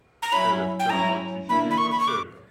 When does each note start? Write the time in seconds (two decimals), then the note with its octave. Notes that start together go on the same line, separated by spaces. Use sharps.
0.22 A#5
0.32 F#3 C#4 E4 B5
0.80 G5
0.90 F#3 C#4 E4 A#5
1.49 D3 A#3 E4 B5
1.71 B5
1.78 C#6
1.91 B5
1.99 C#6
2.08 D6